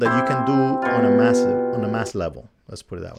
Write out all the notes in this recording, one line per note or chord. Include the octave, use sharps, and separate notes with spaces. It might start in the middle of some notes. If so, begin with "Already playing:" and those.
C4 E4 G4 C5
B2 F4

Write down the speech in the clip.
that you can do on a massive on a mass level let's put it that